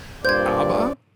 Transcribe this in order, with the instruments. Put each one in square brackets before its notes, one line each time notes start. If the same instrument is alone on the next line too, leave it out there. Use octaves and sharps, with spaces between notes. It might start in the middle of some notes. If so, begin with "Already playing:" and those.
[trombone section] G2 A#2 [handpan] C5 [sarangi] D5 [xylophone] G6 G#6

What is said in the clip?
aber